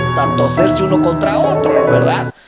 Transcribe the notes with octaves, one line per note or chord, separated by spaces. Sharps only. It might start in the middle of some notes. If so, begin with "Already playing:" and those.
Already playing: E2 B2 C#5
E2 B2
D#2 D#3 E5
D#2 D#3
F#2 D#3 E5
D#5
C#5
F#2 D#3 A4
C#5
C#5
C#2 B2 B4